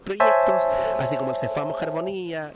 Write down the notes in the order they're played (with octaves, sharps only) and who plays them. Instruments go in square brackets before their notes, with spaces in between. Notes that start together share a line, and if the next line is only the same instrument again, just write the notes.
[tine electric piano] C5 C#5 E5 G#5 A5